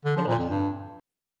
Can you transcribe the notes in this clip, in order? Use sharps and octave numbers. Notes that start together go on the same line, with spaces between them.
D3
F3
A#2
F2
G2